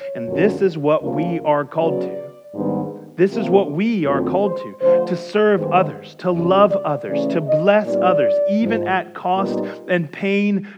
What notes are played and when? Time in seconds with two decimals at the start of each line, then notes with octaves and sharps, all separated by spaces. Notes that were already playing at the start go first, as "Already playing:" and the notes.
Already playing: C#5
0.26 F2 D3 F#3 A#3 C#4
1.02 D2 C#3 F3 A#3
1.77 C#3 F#3 B3 D5
2.53 G#2 D#3 G3 B3 D4
3.29 C3 F3 A#3
4.05 F#2 D3 F3 A3 C4 C#5
4.43 C5
4.81 D3 F3 A3 C5
5.56 G2 D#3 G#3 B3 C5
6.32 F2 C#3 F#3 D5
6.70 D5
7.08 C#3 E3 A3 C#4 D5
7.46 D#5
7.84 A#2 G3 B3 D#4 D5
8.60 G#2 F3 G#3
9.35 A#2 G3 B3 D#4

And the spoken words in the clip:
And this is what we are called to. This is what we are called to to serve others, to love others, to bless others, even at cost and pain